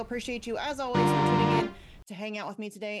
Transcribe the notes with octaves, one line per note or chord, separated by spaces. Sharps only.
F#2 D3 G3 F4 A#4